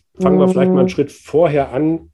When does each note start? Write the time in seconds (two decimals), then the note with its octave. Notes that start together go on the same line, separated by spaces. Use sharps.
0.20 F#3
0.55 F#3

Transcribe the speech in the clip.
fangen wir vielleicht mal einen Schritt vorher an.